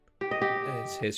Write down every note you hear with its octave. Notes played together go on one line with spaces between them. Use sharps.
G4
D#5
G4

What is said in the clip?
It's his